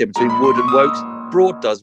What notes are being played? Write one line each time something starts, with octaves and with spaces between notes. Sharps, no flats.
A#2 F3 G#3 A#5
B5
C6
C#6
D#6
E6